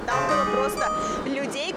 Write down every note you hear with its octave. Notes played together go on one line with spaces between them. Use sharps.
C#3 A3 C5
G3 D#4
G#4
D#5 D6